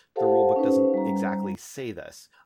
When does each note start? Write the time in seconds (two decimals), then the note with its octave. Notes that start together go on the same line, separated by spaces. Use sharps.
0.16 G4 A4 C5 F5 F#5 A5
0.56 C#4 D#4 B4 C5
0.94 G3 A#5